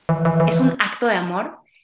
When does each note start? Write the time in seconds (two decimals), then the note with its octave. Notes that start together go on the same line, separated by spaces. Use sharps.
0.09 E3
0.25 E3
0.40 E3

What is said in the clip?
es un acto de amor